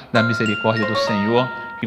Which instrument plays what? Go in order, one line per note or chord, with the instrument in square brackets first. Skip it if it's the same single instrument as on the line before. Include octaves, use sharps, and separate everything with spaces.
[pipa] C5 [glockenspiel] F6
[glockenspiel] F7
A#6
[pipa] C5
C#5
[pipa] D#5 [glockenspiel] A#5
[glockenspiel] F6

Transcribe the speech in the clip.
da misericórdia do Senhor, que